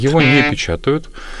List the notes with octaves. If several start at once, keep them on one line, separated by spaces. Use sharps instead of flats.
D3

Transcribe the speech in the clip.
Его не печатают.